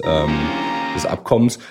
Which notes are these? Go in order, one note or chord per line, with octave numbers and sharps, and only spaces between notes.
D1 A#5
A#3 C#4 F4 G4